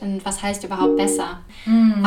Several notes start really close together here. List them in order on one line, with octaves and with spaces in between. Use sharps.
F#4 D4 A#4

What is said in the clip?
Und was heißt überhaupt besser? Mhm.